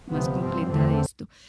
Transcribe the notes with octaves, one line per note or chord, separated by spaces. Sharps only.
D2 C3 F3 B3
G2 F3 C4
E2 D3 A3 C4